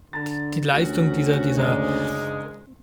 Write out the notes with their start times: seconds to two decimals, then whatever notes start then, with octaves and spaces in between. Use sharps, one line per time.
0.13 D3 A5 A#5 A6
0.72 D2 A#2 C#4 F#4
1.56 F#1 D#3 G#3 D4 A#5